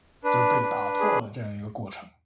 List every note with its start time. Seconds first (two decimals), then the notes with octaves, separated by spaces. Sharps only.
0.24 D4 B4
0.62 D4
1.00 G#4